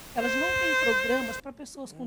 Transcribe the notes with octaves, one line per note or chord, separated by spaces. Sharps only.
C5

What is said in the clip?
Elas não têm programas para pessoas com não.